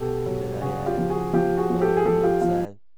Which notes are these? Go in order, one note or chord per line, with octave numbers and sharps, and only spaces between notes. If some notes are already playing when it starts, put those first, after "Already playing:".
Already playing: B2 G4 A4
F#3
C#3 F#4 G#4
F4 G4
F3
F#4 G#4
F3 F4 G4
F#4 G#4
F3
G4 A4
G#4
F3 G4 A4
F4 G4
F3 F4